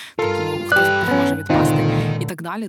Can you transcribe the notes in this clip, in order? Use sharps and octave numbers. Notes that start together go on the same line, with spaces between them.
G2 F4 A4 A#4
G4 A4 B4 D5 F#6
B3 C#4
C#2 A#2 D3 D#3 C4 D#4 F4